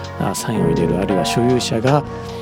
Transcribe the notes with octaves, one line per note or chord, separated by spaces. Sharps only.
B5
C#3 G#3 A#3 G#4 A#4 A#5
C#5 F5 G5 B5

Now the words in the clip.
サインを入れるあるいは所有者が